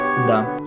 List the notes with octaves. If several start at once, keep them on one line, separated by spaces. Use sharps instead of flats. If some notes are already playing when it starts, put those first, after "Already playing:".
Already playing: B3 G4 C#5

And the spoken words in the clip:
Да.